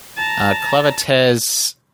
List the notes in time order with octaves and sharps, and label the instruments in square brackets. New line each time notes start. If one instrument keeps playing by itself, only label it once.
[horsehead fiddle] A5 A#5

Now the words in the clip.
Uh, Clevatess